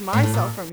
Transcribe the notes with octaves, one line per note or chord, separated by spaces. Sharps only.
A2
A2
A#2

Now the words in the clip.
myself from